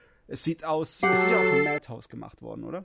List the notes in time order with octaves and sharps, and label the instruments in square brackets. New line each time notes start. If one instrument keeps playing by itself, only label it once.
[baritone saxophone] F#3 [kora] G4 F#5 [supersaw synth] A4 [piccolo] C7